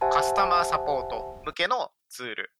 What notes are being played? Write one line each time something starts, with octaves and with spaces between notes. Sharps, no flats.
G4 C5 E5 F#5 G#5 A5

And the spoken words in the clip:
カスタマーサポート向けのツール。